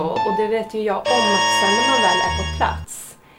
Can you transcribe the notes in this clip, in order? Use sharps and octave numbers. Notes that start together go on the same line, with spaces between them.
A5
A2 D5 A#5 C#6 G#6 F7
D#2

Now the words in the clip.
Mm. Och det vet ju jag om att sen när man väl är på plats